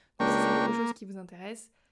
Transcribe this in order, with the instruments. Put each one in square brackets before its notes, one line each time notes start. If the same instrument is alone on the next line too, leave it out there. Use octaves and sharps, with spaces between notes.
[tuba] C#2 [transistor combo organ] A#3 [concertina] D4 G5 C#6